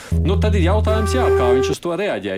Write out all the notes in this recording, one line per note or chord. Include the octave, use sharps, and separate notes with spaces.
E2
G4